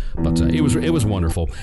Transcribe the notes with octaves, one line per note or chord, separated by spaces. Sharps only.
E2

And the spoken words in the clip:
but uh, it was it was wonderful.